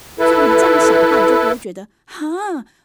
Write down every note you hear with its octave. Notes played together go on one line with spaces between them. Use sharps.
E4 A4 B4